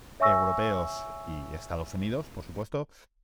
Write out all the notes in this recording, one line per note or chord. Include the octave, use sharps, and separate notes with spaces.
C#5 E5 G#5 C#6 E6 A#6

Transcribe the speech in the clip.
europeos y Estados Unidos, por supuesto,